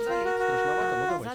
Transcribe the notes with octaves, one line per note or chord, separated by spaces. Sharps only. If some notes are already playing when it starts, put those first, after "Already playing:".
Already playing: A#4
F4
F#4
F#4
F4